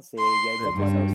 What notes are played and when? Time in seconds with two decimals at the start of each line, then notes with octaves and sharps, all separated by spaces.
0.19 C6
0.72 G2